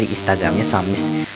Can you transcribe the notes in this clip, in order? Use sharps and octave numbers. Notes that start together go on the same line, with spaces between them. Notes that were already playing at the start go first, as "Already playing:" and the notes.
Already playing: D5
G2
D#3 A#3 D#4
G2
D#3 A#3 D#4